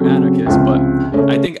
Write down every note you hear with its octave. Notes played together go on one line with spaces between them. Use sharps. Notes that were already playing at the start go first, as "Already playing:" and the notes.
Already playing: C#3 F#3 C4 F#4 A4
C#2 C3 F3
C#3 A3 C#4